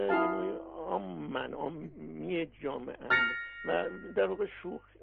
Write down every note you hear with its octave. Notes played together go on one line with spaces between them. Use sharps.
E4 F#4 G#4 F5 A5
F6 A6 A#6 C#7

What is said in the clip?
یه نوعی آمن آمی جامعه و در واقع شوخ